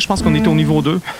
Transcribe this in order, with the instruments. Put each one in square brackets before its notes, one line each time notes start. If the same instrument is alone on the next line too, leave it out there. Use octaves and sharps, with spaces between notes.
[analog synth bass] F2
[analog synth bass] E2 [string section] A3